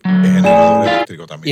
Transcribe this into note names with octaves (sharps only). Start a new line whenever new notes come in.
D3 F#3
A2 G#4 D5 G#5 E7
E4 F4 F5